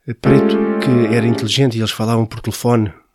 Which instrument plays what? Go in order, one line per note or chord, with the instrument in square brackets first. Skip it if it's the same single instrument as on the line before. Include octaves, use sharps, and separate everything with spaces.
[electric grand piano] G#3 A3 C#4 F4 G4 A4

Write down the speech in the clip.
preto que era inteligente e eles falavam por telefone.